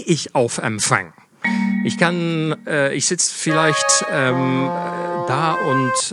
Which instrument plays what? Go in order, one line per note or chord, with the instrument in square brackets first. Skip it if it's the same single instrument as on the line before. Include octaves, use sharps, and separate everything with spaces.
[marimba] G3 A#3
[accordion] C#5 D#5 G#5
F3
C5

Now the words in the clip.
ich auf Empfang? Ich kann, äh, ich sitze vielleicht ähm, da und,